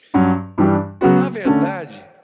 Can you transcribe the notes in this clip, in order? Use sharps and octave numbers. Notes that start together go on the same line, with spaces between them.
G2 F#3 C#4
G2 E3 G3 D4 G4
C#3 F#3 B3 F#4
D3 A3 C#4